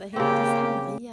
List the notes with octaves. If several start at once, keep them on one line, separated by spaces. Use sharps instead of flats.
C#3 A#3 C4 G4